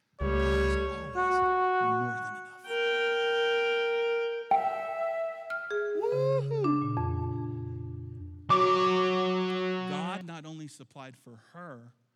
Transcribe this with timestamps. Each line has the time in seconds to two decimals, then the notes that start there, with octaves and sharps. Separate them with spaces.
0.21 C#2 G3 A3 C#5
1.16 F#4
2.68 A#4 G5
4.51 E5 G5
5.50 F6
5.71 G#4
6.12 C#3
6.64 D4
6.82 A#2
6.97 F2
8.50 F#3 F#4 C#5 D6